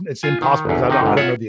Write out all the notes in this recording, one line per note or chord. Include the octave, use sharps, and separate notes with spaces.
F4 G#5
D#3
G1 E2
C3 D#3 D#4
G1 G#2
F4 C#5 E5 F#5